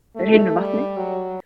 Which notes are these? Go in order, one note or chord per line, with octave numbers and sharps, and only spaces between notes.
A3
G3
F#3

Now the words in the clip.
hreinu vatni.